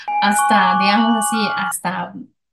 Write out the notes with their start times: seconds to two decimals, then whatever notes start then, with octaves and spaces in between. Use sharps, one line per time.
0.08 G#5
0.24 F#6
0.39 C#6
0.58 D6
0.98 F#7
1.34 F6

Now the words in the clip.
Hasta, digamos así, hasta